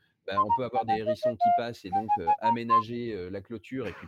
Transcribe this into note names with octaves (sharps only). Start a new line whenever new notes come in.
C6
A#5
G5
G5
D#5
D#5
F5
G5
G#5
G#5
A#5
C6